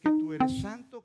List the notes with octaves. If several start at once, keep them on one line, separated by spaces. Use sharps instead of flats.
D#4
C4